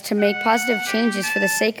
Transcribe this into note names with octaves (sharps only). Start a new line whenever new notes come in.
F#5
G4
A5